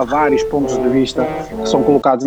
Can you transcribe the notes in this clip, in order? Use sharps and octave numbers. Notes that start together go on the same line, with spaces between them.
A4
D#2 C3
F#2 D#3 E3
F#2 A3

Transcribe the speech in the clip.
vários pontos de vista que são colocados